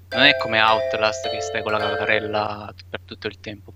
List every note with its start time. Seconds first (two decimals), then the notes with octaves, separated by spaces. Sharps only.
0.12 C5 E5 G5 G6
0.40 D7
0.68 C5 E5 G5 A#6
1.24 A4 D5 F5
1.69 F6
1.79 A4 D5 F5 G6